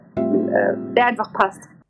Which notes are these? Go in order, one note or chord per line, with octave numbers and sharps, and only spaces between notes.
A2 G3 C4 F4 E5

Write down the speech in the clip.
äh, der einfach passt.